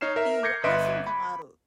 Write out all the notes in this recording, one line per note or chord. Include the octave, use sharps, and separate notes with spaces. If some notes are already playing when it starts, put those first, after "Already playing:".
D#4 C#5 F6 C7 E7
A#4 E5
D6 G6 G#6 A#6 C7 C#7
G1 B4 D#5 E5 C6 D7
B5